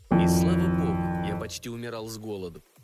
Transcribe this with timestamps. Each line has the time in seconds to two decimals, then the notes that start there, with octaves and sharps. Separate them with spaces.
0.11 G#1 F2 F3 E4